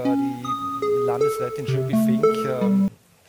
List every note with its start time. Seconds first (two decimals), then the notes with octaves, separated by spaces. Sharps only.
0.05 C#4
0.45 D#6
0.82 G#4
1.21 A4
1.68 C3
1.93 A3
2.23 A4
2.61 G3